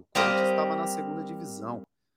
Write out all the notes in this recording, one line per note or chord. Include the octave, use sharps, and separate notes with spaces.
G3 A#3 C4 G4 A#4 D#5